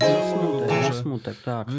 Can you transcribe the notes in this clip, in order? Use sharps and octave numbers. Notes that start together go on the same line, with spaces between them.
E4 G#4 C5 D#5
A2 E3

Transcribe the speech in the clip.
Ja no mogę smutek, go dobrze no smutek, tak.